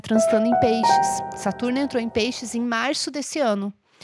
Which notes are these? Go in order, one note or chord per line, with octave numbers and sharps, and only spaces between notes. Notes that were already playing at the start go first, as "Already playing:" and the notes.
E5
F#5
A#5
G5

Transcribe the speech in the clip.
transitando em peixes. Saturno entrou em peixes em março desse ano.